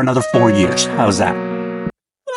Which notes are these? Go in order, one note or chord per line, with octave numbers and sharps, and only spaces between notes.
D#5
F#3 C#5
B2
A#3
F#3
A#3